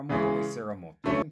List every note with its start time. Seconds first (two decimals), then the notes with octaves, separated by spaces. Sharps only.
0.09 C#3 E3 G#3
1.04 D3 F#3 A3 C#4